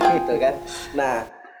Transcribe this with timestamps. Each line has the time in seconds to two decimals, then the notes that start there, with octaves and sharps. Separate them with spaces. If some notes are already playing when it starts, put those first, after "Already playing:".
0.01 F4 G#4 G5